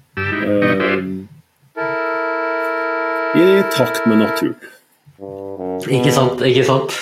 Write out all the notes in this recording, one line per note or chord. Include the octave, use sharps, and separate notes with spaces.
G2 G4 A5 E6
G#3 D#4 E4 G4
G#2
B2 E3 D#4 D#5 G5 C#6
F4 F#4 G#4 C5 D5 E5
E4 A4 A#4
G2
F#2
B2
A4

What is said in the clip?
Uh, I takt med naturen. Ikke sant, ikke sant.